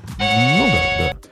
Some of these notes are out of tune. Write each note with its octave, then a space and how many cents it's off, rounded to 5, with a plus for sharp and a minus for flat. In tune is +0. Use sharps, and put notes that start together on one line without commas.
C#5 +0 F#5 -10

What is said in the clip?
Ну да, да.